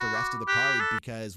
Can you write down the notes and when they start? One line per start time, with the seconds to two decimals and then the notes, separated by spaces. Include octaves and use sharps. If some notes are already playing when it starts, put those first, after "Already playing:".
Already playing: F#4 B5
0.15 D6
0.48 G4 F#6
0.80 A4 B6